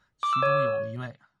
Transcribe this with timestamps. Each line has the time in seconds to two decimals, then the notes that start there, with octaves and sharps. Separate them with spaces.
0.23 D6
0.33 E6
0.43 C#5